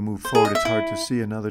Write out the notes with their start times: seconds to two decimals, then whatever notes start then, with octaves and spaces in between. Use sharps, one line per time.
0.25 C5
0.35 G#4
0.45 D#5
0.55 E5
0.65 E4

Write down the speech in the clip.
move forward, it's hard to see another